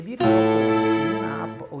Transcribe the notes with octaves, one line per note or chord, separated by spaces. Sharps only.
A2 E4 F4 A4